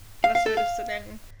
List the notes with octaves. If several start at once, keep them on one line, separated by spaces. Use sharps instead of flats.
F5
F5
A4
F5